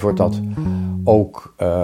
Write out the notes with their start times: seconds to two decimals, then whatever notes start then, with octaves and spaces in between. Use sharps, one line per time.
0.11 F#3
0.20 G#2 G#3
0.57 D#3
0.65 F#2 F#3